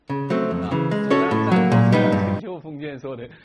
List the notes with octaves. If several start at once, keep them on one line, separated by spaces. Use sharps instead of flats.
C#3
F#3 A3 C4
F2
C#3 E3
G#3
C#4 F#4 A4 C#5
A2
F#3 A#3
A#2
G3 B3 D#4
G2